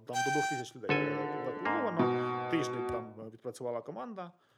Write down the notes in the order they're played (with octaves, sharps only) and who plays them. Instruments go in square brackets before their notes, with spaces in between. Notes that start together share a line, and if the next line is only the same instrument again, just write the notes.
[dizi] G5
[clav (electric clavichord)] G#1 A4 G#5 [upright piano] D3
[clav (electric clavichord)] G#2 A#3
[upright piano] B2